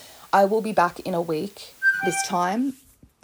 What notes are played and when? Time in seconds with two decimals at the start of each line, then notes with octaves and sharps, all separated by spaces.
1.82 G6
1.92 F#6
2.01 G5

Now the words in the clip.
I will be back in a week this time.